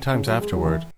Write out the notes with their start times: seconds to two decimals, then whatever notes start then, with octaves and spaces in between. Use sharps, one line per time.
0.14 C#3
0.27 F#3
0.40 G#3
0.53 F#3
0.65 E3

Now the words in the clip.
times afterward